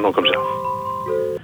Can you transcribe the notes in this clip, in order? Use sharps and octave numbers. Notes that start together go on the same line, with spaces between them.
G4 C5 D6
C6
B5
B5
C6
F#4 A4 C5